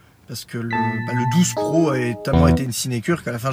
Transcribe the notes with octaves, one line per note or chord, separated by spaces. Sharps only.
A#2 A5 B6
D#4 G#4
E2 B3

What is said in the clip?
Parce que le, bah, le 12 Pro a tellement été une sinécure qu'à la fin